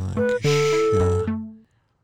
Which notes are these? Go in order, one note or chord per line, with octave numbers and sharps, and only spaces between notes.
A3 B4
D3 A4
E4
F#2
A3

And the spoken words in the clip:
jakieś. E,